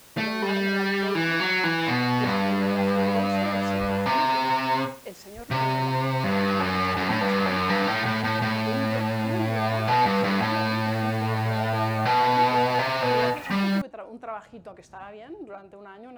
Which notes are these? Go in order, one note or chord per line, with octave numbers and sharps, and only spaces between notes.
A3
G3
E3
F#3
E3
B2
G2
C3
C3
G2
F#2
F#2
A2
G2
F#2
G2
A2
A2
A2
A2
B2
G2
G2
A2
B2
C3
B2
G3